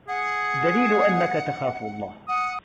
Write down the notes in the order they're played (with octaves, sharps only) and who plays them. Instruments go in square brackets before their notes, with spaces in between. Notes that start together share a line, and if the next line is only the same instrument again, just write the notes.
[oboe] G#4 [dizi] F#5
[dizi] F#5 [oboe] D#6